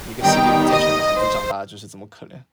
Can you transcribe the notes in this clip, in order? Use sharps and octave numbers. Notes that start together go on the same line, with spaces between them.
D#3 G3 B3 D#4 G5
D#5
C5